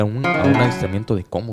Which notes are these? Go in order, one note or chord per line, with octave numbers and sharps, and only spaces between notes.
F3
D#3
C#3
A2
F#3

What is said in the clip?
a un, a un adiestramiento de cómo